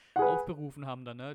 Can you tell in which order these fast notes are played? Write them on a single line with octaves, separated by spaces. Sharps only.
F#5 G#4 B4